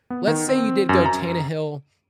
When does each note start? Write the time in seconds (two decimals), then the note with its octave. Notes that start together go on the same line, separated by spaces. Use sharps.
0.10 B3
0.27 D#3
0.49 C4
0.89 F#2
1.06 A#5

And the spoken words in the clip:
let's say you did go Tannehill